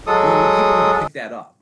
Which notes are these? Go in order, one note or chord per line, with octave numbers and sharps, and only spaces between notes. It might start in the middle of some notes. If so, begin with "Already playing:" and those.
F#3 G#3 A4 D#6